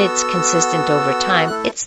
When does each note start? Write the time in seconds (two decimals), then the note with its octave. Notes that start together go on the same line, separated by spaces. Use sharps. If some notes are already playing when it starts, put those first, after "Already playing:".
Already playing: B3 F#4 A4 E6
1.47 A3 E4 A4 F#6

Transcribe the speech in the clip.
it's consistent over time, it's